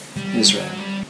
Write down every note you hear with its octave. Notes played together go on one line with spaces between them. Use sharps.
G3
F#3
G3